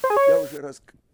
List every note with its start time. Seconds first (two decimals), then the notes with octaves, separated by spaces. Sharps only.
0.04 C5
0.10 G#4
0.17 C#5